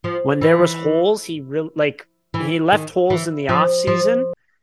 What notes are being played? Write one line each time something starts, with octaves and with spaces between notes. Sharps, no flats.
F3
E3
E3
D#3
E3
F3
F3